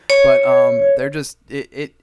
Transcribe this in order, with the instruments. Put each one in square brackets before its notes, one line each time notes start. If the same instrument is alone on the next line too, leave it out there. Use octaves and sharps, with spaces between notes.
[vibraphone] C#5